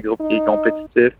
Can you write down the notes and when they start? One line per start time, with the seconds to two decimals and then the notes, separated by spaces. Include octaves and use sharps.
0.20 D#4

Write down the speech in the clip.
groupe qui est compétitif.